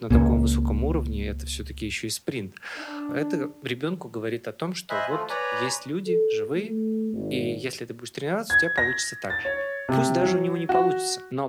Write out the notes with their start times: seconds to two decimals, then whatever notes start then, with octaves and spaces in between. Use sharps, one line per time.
0.10 C#2 A#2
2.77 D4
4.90 C5 D#5 E5 G#5 B5 F#6
5.10 F3 A3 F4
5.30 B4 C#5 D5 G#5 A#5 B5
6.05 A4
6.55 A3
7.13 G#1
8.50 G#6
8.78 A#6
9.30 A6
9.45 C#5
9.89 C3
10.21 F#3
10.69 F#4